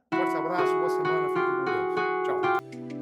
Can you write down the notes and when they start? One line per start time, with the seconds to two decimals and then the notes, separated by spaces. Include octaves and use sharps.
0.12 E4 F#4
0.58 F#4 G#4
1.05 F#4 G#4
1.35 F4 G4
1.66 F#4 G#4
1.97 F#4 G#4
2.43 F4 G4